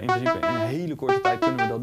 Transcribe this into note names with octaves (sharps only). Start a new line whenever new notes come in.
F#4
E4
E4
G4
F#4
E4
G4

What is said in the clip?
in principe in een hele korte tijd kunnen we dat